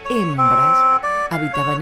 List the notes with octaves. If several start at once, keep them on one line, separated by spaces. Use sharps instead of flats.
C#5
C4
D5
F5
C#5